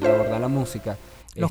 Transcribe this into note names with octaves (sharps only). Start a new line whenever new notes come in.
D4 F4 C5 E5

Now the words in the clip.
de abordar la música. Los